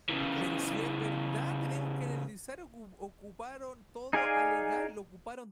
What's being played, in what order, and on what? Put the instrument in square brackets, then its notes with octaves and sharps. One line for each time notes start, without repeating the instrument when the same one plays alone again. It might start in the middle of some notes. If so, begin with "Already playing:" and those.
[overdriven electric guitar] C#3 E3
[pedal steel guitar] D#4 G#4 D5 F5 G#5